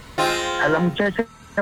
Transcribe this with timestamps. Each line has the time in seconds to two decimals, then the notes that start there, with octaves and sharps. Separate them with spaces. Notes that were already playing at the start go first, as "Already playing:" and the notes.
0.18 G#3 C4 F4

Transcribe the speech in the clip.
a la muchacha